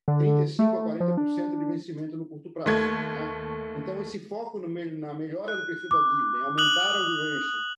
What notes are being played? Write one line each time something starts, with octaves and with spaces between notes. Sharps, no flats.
D3
A3
F3
D4
D#2 A3 G#6
F#6
D6
D#6 F#6 F#7